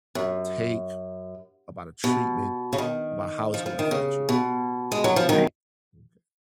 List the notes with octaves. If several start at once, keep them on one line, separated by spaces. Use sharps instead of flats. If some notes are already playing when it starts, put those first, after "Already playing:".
F#2
B2
C#3
D#3
F3
F3
D#3
C#3
B2
G#3
F#3
F3
D#3